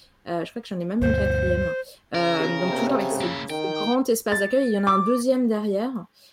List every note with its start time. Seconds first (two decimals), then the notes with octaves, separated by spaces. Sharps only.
1.02 D2 G2 B2 C5
2.15 C#3 A#4
2.58 C3
3.21 A#3 E4
3.50 D#3 G5
4.32 A6
4.87 D6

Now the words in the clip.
Euh, je crois que j'en ai même une quatrième. Euh, donc, toujours avec ce, grand espace d'accueil. Il y en a un deuxième derrière.